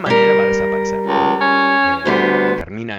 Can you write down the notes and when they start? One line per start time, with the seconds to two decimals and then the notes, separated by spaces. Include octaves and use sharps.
0.06 G3 A#4
1.06 C#2
1.41 C#4
2.05 D2 G3 B3 C5